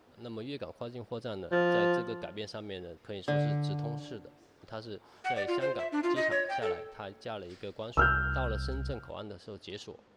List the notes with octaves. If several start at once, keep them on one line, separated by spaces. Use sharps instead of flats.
F3
D3
F#5
D5
F4
C5
E5
D4
F4
D#5
C#5
G5
A4
C2 E6 F6 G6